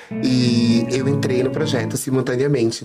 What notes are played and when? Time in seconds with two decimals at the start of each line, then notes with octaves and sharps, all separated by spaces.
0.11 B1 A3
0.40 A2 E3
0.70 B1 C#4
0.99 A2 E3
1.28 B1 C#4
1.57 A2 E3 D4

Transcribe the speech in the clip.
E eu entrei no projeto simultaneamente.